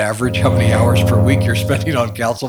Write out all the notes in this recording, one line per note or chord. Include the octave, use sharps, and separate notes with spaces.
F2 G#2